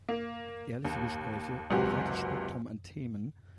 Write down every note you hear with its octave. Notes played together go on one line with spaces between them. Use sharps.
A#3
D#2
F#1 C#2 C3 F#4 G4 G#5